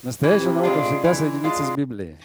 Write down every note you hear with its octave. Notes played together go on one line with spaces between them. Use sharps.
C3 E3
G#3 D4 F4
E3
G#3 D4 F4